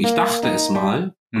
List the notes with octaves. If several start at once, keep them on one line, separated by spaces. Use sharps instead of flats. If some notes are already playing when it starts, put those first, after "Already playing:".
A#3
D#4
G3